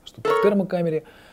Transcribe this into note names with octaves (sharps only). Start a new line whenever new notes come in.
A4 A#4 C#5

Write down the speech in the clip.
Что в термокамере